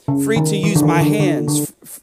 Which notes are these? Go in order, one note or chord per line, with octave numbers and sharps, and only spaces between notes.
C#3
D#3
E3
D3
D#3
D3
D3
D3